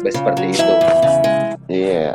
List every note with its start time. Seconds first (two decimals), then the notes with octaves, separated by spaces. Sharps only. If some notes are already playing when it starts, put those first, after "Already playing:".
Already playing: F4
0.14 C#3
0.37 F#3
0.59 E2 E4 E5
0.81 E2
1.02 C#3
1.24 G#3